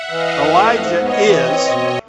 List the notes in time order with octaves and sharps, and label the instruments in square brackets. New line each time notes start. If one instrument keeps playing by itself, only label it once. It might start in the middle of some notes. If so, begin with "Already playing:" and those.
Already playing: [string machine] E5 F#5
[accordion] E3 [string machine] D#5 F5
[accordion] F2
A3
G#2
[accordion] B3 [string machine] C#5 D#5
[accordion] E3
C4
B2